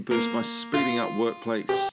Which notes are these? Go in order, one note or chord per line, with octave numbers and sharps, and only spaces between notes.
A#3
F4
G4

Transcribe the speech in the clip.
boost by speeding up workplace